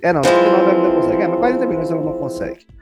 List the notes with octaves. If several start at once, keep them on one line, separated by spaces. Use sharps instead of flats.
E3 F3 G#3 C4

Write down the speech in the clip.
É, não, 39 ela ainda consegue. É, mas 40 milhões ela não consegue.